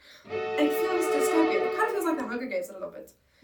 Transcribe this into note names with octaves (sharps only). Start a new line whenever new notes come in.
F#4 A4 D#5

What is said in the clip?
it feels dystopian. It kind of feels like the Hunger Games a little bit.